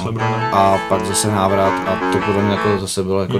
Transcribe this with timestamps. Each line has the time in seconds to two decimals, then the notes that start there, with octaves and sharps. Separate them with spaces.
0.18 A2
0.35 E3 A3 E4 A4
0.54 A2
0.72 E3 A3 E4 A4
0.90 A2
1.08 E3 A3 E4 A4
1.27 A2
1.45 E3 A3 E4 A4
1.63 F#2
1.82 E3 A3
2.00 F#2
2.19 E3 A3
2.37 F#2
2.55 E3 A3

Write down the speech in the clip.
s Lebronem. a pak zase návrat a to podle mě jako zase bylo jako hmm.